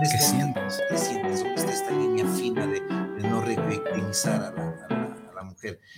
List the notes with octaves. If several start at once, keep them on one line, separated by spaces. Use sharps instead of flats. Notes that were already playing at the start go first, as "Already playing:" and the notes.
Already playing: F#5
G3 D4
G2 C#5
C#5
E3 G3 B3 E4
G4
G4
G2 F#4
G4
E3 G3 B3 E4
F#4
G4
D3 F#4
F#3 C#4 E4
D3 G4
F#3 C#4 E4
F#2 G4
C#3 E3 A3 C#4 A4
D5
F#2 C#5
C#3 E3 A3 C#4
E2
B2 A3